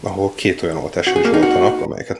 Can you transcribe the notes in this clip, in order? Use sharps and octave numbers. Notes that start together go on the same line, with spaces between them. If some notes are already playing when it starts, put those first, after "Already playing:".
F#4
G#4
A#3
D#4
F#4